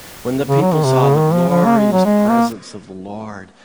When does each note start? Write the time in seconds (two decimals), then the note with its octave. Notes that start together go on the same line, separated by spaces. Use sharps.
0.49 C#3
0.61 F#3
0.72 D#3
0.84 C3
1.01 C#3
1.17 D#3
1.33 F3
1.49 F3
1.65 A#3
1.78 G#3
1.92 F#3
2.05 G#3
2.30 A#3